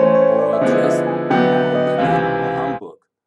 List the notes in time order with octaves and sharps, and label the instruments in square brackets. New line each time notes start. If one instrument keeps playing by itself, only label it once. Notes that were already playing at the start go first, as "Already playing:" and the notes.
Already playing: [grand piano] E3 A3 C#4 [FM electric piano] C5 C#5
[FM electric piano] C#5
D5
E5
[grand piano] D3 F3 G#3 B3 E4 [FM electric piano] D#5
[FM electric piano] D#5
E5
G#5
[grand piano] D3 F#3 B3 [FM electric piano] G5
[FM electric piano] G5
D#5
[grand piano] C#2 C3 E3 [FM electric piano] F5